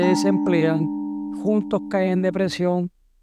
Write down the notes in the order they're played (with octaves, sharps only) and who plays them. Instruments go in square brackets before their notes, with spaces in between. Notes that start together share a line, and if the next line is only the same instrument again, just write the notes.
[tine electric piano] G#3 D4 G5 A5 A#5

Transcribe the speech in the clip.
desemplean, juntos caen en depresión.